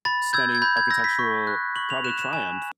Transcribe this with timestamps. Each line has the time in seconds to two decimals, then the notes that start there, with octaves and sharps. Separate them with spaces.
0.05 B5 A6
0.33 E6 G6 G#6
0.55 G#6
0.62 B5 G6
0.77 G#6
0.90 E6 G6 A#6
1.04 B6
1.19 C#6
1.47 F#6
1.76 C#6 F#7
1.90 F7
2.04 F#6 E7
2.19 E7
2.33 G#5 E7